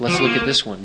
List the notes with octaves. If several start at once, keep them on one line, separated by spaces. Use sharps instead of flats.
F3
F#4
F4
A#3